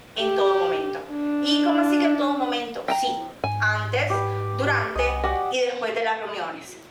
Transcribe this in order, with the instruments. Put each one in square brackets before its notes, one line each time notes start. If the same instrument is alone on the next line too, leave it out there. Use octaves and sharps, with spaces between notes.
[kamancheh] G4
D4
[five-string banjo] G5 A5 A#5
[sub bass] G#2 [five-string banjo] G#5
[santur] G4 B4
G4
[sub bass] C2 [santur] D#5 G#5
[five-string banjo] F#4 [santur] G4 D5 F#5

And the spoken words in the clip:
en todo momento. ¿Y cómo así que en todo momento? Sí, antes, durante y después de las reuniones.